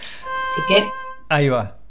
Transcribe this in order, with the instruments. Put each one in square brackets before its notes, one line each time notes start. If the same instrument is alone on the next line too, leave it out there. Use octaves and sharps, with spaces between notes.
[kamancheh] C5